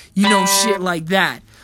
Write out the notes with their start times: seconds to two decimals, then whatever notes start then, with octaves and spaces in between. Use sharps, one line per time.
0.24 G3 B5